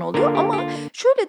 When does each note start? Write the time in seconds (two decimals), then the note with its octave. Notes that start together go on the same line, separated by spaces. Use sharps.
0.14 D3 A#3 D4 F4 A#4
0.35 G4
0.53 G4
0.58 F4